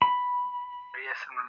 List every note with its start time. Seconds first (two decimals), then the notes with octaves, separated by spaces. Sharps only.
0.02 B5